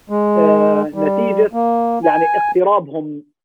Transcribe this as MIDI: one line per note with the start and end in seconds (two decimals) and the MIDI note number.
0.10 0.82 56
0.94 1.43 55
1.53 1.99 58
2.04 2.51 80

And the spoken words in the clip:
آه، نتيجة يعني اقترابهم